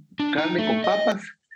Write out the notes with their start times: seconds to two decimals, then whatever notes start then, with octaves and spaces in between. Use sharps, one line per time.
0.20 D4
0.38 D#4
0.58 A3
0.84 D#5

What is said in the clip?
carne con papas,